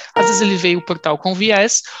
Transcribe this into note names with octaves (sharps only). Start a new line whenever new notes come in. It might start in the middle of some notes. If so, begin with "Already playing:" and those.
A#4